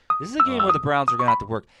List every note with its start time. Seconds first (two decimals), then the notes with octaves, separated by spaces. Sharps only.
0.10 D#6
0.40 E6
0.60 E6
0.69 D#6
1.08 D#6
1.20 C#6
1.28 B5